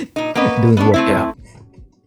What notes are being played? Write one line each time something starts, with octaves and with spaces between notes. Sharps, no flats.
A#2 D#4
A#3 B3 C#4 B4 D#5
B3 C#4 D4
A3 C4 E4